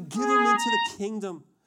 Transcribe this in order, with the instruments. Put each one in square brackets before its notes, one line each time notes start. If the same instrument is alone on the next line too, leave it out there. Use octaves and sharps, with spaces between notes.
[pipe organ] G#4
A#5